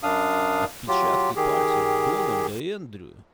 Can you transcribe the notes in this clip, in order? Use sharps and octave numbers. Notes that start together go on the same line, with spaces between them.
F#2 D4 F5 D#6
F#3 F4 G4
D#3 G4 G#4